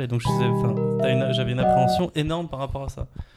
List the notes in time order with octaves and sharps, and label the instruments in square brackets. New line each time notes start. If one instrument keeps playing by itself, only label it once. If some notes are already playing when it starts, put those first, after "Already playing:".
[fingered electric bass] B2 D#3 G3 [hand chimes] G4 G#5 B5
[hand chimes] A#4
E5
[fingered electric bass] F#3 [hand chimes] D5 D#5 F#5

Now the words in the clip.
Et donc, j'avais une appréhension énorme par rapport à ça.